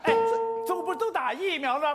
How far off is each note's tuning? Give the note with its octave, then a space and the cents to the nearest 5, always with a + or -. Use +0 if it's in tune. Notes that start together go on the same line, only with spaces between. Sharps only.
A#3 +0 A#4 -45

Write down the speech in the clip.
哎，这中国不是都打疫苗了吗？